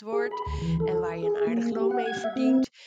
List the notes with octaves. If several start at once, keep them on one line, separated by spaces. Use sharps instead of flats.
G#4
B5
D2
E3
A4
G#4
A#3
G4
F#5
G#6
E5
C4